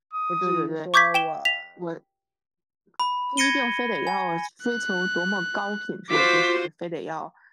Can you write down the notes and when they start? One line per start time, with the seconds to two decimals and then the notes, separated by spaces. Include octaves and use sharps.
0.13 D#6
0.94 C#6 D6 G6 G#6 B6
1.14 G5 E7 G7
1.45 B6 F7
3.00 B5
3.37 G#6 A#6 C#7 D#7 G7
4.07 G#5
4.63 F#6
6.09 F4 F#4 C5 D6 B6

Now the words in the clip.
不至于说我我不一定非得要追求多么高品质，就是非得要。